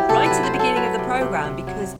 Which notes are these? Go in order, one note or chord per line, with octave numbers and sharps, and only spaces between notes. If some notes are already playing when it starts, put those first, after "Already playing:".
Already playing: F#3 E4 G4
C3 A4
F#3 B4
C5
F#3
A4
F#3 B4
C3
C3
C3
F#3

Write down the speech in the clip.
right at the beginning of the program because